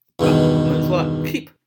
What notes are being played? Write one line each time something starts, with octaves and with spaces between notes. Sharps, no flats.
E2 G2 B2 D#3